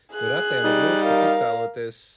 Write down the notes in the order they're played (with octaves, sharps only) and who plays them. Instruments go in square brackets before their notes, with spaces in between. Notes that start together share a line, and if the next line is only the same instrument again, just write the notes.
[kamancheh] G#4 F#6
[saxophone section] G3 D#4
[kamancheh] A#4 F5